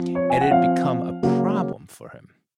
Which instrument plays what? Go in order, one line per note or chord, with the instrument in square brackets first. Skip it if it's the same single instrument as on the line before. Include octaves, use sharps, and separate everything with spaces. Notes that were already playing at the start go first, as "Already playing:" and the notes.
Already playing: [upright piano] F3 C4
C#5
G#5
F#5
F3 C4 F5
C#3 F#3 A#3 C#4